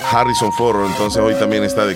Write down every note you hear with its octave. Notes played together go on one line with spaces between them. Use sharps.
A#5
C4 C#5